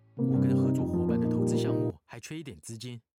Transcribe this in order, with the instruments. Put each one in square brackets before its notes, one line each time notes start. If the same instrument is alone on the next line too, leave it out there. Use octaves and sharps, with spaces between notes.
[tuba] C3 [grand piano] A#3
[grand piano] G2
G3
D#4
F2
F3
[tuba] A#2 [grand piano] A#3
[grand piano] D#4
G3
A#3
D#4